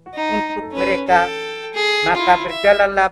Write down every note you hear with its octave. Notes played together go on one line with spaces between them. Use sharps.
D#4
C#4 B4
A4 G5
G#4
E4 F4
E5